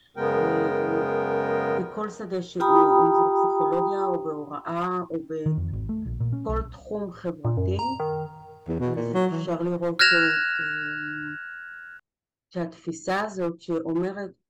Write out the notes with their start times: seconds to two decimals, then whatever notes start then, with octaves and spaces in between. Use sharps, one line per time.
0.17 F#2 C#3 G#3 B3 A#4 G5
2.60 F4 G4 G5 A#5 B5 D#6
5.46 D#3
5.57 F2
5.73 G#1
5.89 A3
6.06 A#1
6.20 A#2
6.33 C#4
6.49 B1
7.45 A#2
7.57 F#2
7.79 A#5
8.00 D#3
8.68 E2
8.79 B2
8.95 A#2
9.14 F#3
9.31 E3
9.99 F6 F#6 G#6 A#6 E7 F7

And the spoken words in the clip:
אה, בכל שדה שהוא, אם זה בפסיכולוגיה או בהוראה או בכל תחום חברתי, אז אפשר לראות ש, אה, שהתפיסה הזאת שאומרת